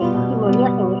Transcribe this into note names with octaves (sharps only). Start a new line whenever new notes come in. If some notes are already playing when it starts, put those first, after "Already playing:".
Already playing: B2 G3 B3 F4
B2
G3 B3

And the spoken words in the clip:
este último viaje,